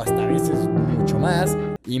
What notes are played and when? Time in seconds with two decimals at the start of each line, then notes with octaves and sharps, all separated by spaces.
0.06 A#1 G4
0.29 E3
0.53 A#1
0.76 D#2
0.99 G3
1.23 D#2
1.46 G3 G#4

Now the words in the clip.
hasta a veces mucho más y